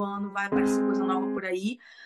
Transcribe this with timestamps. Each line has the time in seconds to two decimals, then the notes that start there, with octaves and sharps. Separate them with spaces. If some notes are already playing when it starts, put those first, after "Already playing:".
Already playing: G3
0.52 G#3 C4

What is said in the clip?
ano vai aparecer coisa nova por aí.